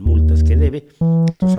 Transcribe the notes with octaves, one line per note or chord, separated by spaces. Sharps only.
D#2
E3
F#3